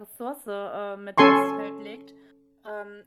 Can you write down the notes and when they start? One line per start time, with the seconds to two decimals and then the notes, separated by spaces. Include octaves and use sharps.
1.18 C#4 A4 G#5 C6 C#6